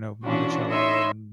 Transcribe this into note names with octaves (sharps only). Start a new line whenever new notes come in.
B2 E3 C#4 D4 F4 F#4
D#4 C#5 D#5 E5 B5 C6